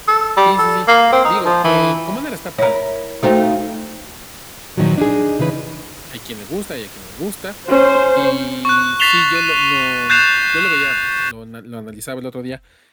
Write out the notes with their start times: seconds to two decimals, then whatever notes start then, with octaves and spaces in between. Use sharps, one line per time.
0.08 A4
0.37 G3
0.59 A4
0.88 A#3
1.12 C4
1.25 D#4
1.45 F3
1.64 E3
2.58 E4 A#4 C#5
3.23 A3 D#4 F4 F#4 C5 G5
4.77 A#2 D#3 F3 F#3
4.98 D4 D#4 G#4
5.39 C#3 E3 D#4 B4
7.69 C#4 C5
8.65 C#6 F#6
9.00 A6 B6 C7 E7 F7 G7
9.35 D#7
10.10 F#6 G6 A6 C7 E7 F7